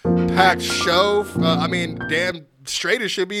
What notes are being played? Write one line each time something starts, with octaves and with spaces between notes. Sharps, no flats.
F2 F3 A#3 F4
F6
D6
F6
A#1 A#2 F3 C4
G6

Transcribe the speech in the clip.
packed show. Uh, I mean, damn straight it should be.